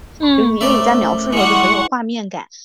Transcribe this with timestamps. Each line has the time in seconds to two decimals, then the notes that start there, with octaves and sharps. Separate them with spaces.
0.22 B5 C#6
0.61 A3 C#4 A#4 C5 D5 E5
1.33 G3 G#3 E4 F#5 C6 C#6